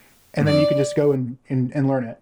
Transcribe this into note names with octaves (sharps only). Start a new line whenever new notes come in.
D5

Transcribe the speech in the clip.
and Mm-hmm. then you can just go and, and and learn it.